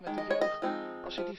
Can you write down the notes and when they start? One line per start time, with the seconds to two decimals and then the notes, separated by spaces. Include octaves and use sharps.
0.07 D#3 G#3
0.18 D#5
0.31 C#5
0.41 D#5
0.62 F3 G#3 C4 D#4
1.18 F3